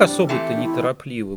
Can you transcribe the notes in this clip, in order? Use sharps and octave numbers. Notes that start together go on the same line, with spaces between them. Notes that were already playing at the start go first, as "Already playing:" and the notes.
Already playing: A2 G3 C4 D4 G4
E3 A3 C4 G4
D4
E4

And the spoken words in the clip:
особо-то неторопливы